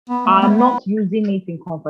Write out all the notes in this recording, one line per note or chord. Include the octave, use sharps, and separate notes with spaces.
B3
A3
B3
A3
B3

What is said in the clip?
are not using it in